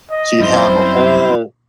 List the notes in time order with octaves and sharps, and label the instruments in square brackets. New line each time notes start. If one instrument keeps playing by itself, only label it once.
[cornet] D#5
[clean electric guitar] F#2 G3 C6 [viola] C4 C5 [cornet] E4